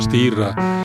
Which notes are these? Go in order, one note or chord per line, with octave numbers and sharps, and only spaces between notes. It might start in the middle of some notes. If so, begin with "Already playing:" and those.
Already playing: A2
F#3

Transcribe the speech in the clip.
að stýra